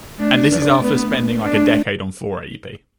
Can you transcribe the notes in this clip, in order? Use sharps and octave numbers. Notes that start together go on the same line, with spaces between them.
A3 D4
D4
A3 B3
D4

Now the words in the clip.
And this So- is after spending like a decade on 480p.